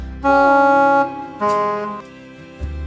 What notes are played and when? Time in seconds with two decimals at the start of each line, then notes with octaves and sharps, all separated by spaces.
0.24 C#4
1.41 G#3